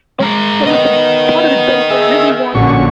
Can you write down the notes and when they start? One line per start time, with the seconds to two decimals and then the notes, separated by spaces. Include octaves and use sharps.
0.21 G#3 A#4
0.67 B3 A#4 D#5
1.90 G#4 E5
2.55 A#1 A#2 D3 C#4 F#4 C#6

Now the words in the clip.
but with the part of his base that really wants